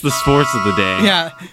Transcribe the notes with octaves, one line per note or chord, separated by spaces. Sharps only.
E5 B5 C#6 D#6 F6